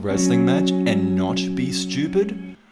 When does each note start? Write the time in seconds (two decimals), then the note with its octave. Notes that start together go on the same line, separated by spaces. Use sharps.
0.11 F#3 C#4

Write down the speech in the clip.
wrestling match and not be stupid.